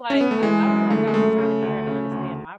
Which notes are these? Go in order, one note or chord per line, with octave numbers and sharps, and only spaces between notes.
C#4
B3
A3
E3 G#3
F#2
D3 A3
G#3
F#2 A3
C#3
D2
C#3
D2